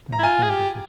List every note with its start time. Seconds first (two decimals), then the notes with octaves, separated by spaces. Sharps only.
0.12 A#5
0.19 E4
0.23 F4 G#5
0.43 G#4
0.50 G4